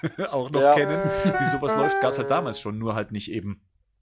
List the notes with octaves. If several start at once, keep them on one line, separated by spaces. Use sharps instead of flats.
G3
F#4
A3
G4
C#3